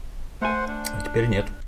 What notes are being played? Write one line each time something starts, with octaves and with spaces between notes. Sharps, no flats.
A3 C5 F#5 G#5
D4